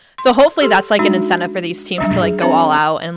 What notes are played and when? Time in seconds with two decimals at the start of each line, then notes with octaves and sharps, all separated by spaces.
0.18 C6
0.61 G4 A4 C6
0.99 G#3 D4 D#4 F#4
1.98 F#3 G3 D4 E5
2.22 G#4
2.42 C4 D4 C#5 E5 A#5